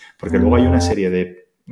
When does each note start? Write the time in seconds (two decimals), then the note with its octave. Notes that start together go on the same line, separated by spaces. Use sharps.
0.24 E2
0.53 F2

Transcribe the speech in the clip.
Porque luego hay una serie de